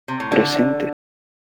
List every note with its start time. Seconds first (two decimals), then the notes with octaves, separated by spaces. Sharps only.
0.08 C3
0.20 A2
0.32 D3